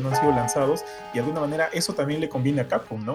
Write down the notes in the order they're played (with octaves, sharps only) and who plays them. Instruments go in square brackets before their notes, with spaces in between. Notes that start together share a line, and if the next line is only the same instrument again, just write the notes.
[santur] G#4 D#5 F#5 A5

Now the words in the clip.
no han sido lanzados y de alguna manera eso también le conviene a Capcom, ¿no?